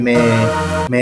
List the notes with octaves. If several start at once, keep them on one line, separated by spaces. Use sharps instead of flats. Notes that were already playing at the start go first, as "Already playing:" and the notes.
F2 D#3 A#4 D#5 F#6